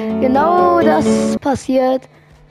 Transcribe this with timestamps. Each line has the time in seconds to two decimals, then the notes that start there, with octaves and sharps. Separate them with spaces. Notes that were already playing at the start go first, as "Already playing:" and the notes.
Already playing: A3
0.10 F#2
0.34 G3
0.58 F#2
0.81 D3 A3
1.06 F#2 A3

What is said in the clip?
genau das passiert,